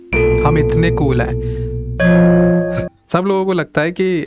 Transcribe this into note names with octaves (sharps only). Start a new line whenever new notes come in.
B1 A#2 A4 D7
F3 C#5 D#5 G#6